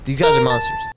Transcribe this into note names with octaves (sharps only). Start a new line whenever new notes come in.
A#4
A5